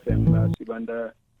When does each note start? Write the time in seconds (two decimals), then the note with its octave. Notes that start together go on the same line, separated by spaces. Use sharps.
0.09 A1
0.27 A2 E3